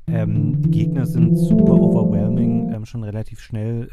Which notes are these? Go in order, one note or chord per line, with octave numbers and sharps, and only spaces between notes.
E3
D3
D3
E3
E3
F3
A3
G3
F3
G3
A#3